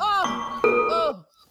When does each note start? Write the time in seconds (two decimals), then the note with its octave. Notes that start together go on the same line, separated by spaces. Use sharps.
0.24 C#6
0.64 A4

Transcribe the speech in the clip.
Oh, Oh.